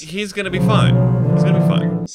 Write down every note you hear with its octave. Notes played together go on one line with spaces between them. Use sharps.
B1 C#3 F3 F#3
A#2 D3 E3 F3